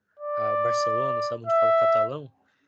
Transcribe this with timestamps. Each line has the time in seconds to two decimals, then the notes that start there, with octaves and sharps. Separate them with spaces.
0.19 D5
1.46 E5